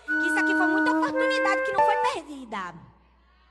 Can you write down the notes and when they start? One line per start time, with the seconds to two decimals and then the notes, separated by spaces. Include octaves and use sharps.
0.08 D#4 F#6
1.13 C5
1.78 B4 D5 A5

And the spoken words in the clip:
Que isso aqui foi muita oportunidade que não foi perdida.